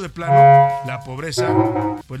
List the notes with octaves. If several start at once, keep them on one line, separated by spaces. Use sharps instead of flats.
C#3
B2
G#2
A2
G#2